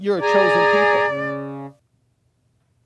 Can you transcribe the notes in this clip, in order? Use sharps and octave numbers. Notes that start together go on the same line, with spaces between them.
G#4 D5 G#5 A#5
C#3